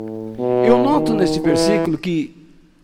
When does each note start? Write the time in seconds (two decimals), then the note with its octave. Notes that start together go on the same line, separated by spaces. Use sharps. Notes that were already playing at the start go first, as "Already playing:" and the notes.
Already playing: A2
0.39 B2
0.92 D#3
1.44 E3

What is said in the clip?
Eu noto neste versículo que